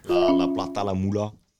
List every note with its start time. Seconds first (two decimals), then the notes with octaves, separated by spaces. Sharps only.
0.09 F4
0.16 D#5
0.22 E5
0.28 C#4